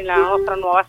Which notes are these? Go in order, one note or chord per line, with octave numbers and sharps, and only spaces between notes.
G4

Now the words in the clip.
nella nostra nuova